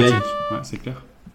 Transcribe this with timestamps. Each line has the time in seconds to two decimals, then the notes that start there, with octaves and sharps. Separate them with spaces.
0.01 D#5
0.11 F#4
0.20 D5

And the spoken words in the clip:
pratique. Ouais, c'est clair.